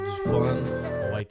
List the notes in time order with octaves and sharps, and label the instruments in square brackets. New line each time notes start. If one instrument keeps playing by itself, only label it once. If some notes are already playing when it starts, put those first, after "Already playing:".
Already playing: [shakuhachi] G4
[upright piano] E2 B2 G3 D4 A4
[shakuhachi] C5
C5
E5
D5
C5